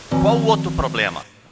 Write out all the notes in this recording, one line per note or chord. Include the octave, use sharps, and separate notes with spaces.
D#3 F3 C4 F#4 D5